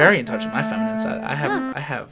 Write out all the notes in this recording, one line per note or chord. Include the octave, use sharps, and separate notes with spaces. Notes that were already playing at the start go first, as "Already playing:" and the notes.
A3
C4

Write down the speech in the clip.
very in touch with my feminine side. I have, Yeah. I have.